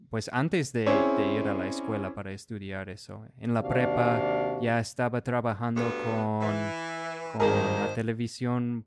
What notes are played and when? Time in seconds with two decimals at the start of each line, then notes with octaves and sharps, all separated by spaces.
0.86 C4 C#4 E4 G#4 C#5 D5
3.63 D#2 C3 D4 F#4 D5 F5
5.76 D2 G2 B3
6.41 E3
7.40 G#1 D#3 G#4 A#4 C5